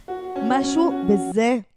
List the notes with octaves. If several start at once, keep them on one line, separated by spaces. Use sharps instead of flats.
F#4
C#4
C#4
F#4